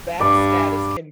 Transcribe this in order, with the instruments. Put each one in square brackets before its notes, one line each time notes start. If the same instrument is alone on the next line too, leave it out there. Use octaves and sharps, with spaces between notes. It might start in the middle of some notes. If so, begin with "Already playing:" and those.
[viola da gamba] G2 [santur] D5 B5